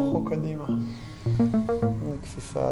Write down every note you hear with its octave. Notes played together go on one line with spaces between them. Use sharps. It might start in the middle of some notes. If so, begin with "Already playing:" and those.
Already playing: C#4
A2
A#2
A#2
A#3
A3
A#3
A2 A#3